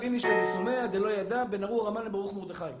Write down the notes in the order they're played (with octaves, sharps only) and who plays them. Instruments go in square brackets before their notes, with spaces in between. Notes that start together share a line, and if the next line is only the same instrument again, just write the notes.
[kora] F#3 F#4 A4 D#5